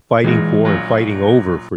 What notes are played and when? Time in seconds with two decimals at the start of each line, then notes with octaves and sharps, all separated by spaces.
0.24 A#1 A#2 E3 F#3 G#3
0.65 A#1 A#2 F#3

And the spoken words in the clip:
fighting for and fighting over for